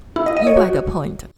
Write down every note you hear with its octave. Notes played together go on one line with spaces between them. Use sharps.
E4
D#5
D#5
C#5
F#4